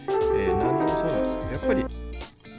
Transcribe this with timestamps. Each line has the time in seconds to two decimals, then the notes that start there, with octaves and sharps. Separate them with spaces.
0.08 G4
0.14 A4
0.30 G4
0.47 F#4
0.63 E4
0.80 D#4
1.13 C4
1.63 C4